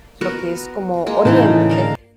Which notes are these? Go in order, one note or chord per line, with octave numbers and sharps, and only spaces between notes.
B3 F#4 A#4
G#3 A#3
A2 C#3 E3 D#4
D3 A#4 F5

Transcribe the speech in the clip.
lo que es como Oriente,